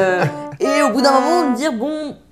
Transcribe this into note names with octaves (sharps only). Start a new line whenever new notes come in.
D4
D#5
B3